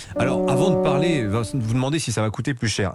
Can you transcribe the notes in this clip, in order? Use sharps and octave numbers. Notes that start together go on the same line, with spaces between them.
F#3 D4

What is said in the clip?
Alors, avant de parler, vous demandez si ça va coûter plus cher.